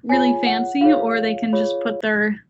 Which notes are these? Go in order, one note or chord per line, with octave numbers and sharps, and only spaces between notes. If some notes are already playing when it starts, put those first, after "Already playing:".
F4 G#4 C#5 G#5
F#5
F4 G#4 C#5 F5
F4 G#4 C#5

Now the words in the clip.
really fancy, or they can just put their